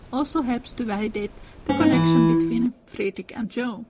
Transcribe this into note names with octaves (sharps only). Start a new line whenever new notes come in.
C#4
D#4
E3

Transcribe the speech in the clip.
also helps to validate the connection between Friedrich and Jo.